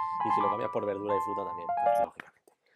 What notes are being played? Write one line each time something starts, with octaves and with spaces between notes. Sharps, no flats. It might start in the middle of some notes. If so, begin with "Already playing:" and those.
Already playing: A5 C6
G#5 B5
A5 C6
B5 D6
A5 C6
F5
G#5
D5 F5